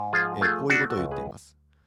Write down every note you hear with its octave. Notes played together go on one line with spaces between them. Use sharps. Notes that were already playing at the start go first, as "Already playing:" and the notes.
Already playing: G#2
F3 F4 G#4
A3 F4 G#4
A3 D4 F#4
F#4 A4
C#2
G#4 B4